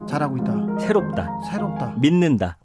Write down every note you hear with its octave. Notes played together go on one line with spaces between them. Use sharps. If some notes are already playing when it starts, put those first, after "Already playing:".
Already playing: G#1 G#2 F3 G#3
C4
G#1 G#2 F3 G#3 F4
G#4
A#4
D#5
C5
F2 D#3 G#3 C5
F5
A#5
G#5
F2 D#3 G#3 F5
G#5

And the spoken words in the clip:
잘하고 있다. 새롭다. 새롭다. 믿는다.